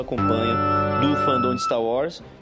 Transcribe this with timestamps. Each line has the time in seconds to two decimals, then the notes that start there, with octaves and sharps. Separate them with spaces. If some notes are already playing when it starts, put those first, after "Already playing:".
0.18 G2 D3 F#3 D4 E6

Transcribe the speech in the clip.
acompanha do fandom de Star Wars.